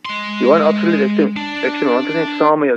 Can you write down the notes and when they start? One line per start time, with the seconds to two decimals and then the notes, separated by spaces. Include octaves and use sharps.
0.05 G#3 C6
1.36 D4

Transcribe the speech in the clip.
Johan, absoluut. Ek stem ek stem want dit is saam met jou.